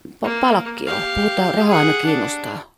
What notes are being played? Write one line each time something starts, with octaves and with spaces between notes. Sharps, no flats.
A#3
G4 F5
G#4 F#5
D4